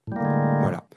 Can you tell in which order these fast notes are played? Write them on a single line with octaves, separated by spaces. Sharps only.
A2 G3 A#3 D3 G#3